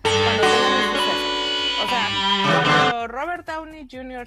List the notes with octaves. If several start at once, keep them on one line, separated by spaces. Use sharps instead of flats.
G2 A4
G#3 D4 F#4
C#4 B4
G3
C#3 E3
G2 D3 C4